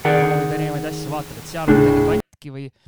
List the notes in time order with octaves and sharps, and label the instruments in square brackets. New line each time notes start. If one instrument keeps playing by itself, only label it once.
[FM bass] D#3 [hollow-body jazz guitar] G#4 D5 F#5
[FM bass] D#1 [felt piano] A2 C#3 [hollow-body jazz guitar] D4